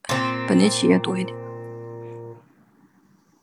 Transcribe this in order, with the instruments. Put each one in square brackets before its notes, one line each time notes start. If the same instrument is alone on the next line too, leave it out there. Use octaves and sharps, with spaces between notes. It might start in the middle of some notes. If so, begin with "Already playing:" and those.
[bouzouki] A#2 C4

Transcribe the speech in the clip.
本地企业多一点。